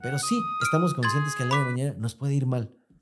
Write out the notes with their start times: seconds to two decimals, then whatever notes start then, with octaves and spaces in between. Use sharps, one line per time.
0.02 F#5
0.23 D#6
0.61 F6 D7
1.03 G#4 C6 G#6 A6
1.51 B4 B5 D6 B6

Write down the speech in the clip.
Pero sí, estamos conscientes que el día de mañana nos puede ir mal.